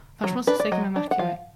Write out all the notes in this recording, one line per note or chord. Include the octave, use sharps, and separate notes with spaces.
F#3
D4 B4
D5
F#3 D#5
D4
F#5
F3 F5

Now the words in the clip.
Enfin, je pense que c'est ça qui m'a marqué, ouais.